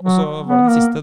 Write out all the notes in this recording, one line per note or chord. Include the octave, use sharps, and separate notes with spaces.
F#3
B3
A#3